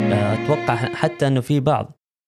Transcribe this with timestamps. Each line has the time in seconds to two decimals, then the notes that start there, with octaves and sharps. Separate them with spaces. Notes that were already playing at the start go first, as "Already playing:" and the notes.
Already playing: A#2 G#3 C#4 F4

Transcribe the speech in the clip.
أتوقع حتى إنه في بعض